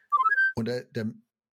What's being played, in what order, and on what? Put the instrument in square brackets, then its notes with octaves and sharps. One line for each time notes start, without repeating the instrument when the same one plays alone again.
[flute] D6
C6
E6
G#6
G6